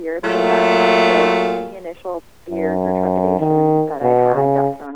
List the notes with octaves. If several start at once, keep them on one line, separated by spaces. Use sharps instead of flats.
A#2 F#3 A3
F#2
D#3
B2
C#3